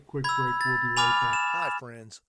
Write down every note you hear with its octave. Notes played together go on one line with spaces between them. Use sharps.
B5 E6 G#6
A6
G#5 B5 D6 F6 F7
E7